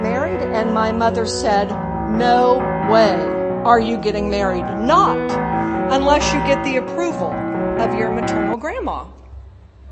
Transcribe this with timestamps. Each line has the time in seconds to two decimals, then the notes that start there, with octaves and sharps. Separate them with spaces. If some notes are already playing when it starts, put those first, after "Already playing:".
Already playing: F#2
0.12 F#3
0.34 B3
0.58 F#2
0.80 F#2
1.02 F#3
1.25 B3
1.47 F#2
1.70 A1
1.92 A2
2.14 F#3
2.37 C#4
2.60 A1
2.82 A2
3.04 F#3
3.27 C#4
3.50 B1
3.73 A2
3.95 E3
4.17 B3
4.40 B1
4.62 A2
4.84 E3
5.07 B3
5.29 A1
5.52 A2
5.74 F#3
5.97 C#4
6.20 A1
6.43 A2
6.65 F#3
6.87 C#4
7.10 B1
7.32 A2
7.54 F#3
7.77 B1
8.00 B1
8.22 A2